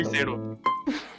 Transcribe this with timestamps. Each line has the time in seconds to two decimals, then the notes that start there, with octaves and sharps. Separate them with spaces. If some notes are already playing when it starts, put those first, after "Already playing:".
Already playing: A2 G#3 C4
0.66 C6